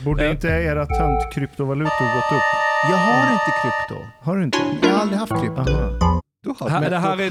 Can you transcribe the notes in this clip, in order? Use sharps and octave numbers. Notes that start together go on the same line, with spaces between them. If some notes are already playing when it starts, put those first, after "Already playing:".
D1
D2
A1 A4 F#5 G5
D5 D#5 A5 A#5
D4 E4 F#4 C#5 G#5 C6
A3 D4 E4 F4 A#4
A3
A2 E3
A#1 B4
E2 F3 B5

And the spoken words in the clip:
Borde Eh. inte era tönt kryptovalutor gått upp? Jag har inte krypto. Har du inte? Jag har aldrig haft krypto. Aha. Du har Här, det här är...